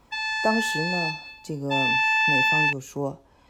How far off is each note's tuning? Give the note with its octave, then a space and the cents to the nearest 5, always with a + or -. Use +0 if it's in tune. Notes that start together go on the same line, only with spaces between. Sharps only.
A5 -15
A5 -5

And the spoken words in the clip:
当时呢，这个美方就说